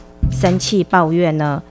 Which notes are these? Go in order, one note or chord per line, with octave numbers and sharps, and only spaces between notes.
C3